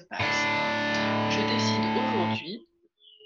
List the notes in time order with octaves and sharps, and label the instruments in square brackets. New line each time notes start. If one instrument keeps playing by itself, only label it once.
[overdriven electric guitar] A2 D4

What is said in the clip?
passe. Je décide aujourd'hui